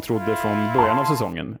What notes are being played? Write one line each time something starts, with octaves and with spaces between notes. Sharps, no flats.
E4 F4
A5 C6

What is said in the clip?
trodde från början av säsongen.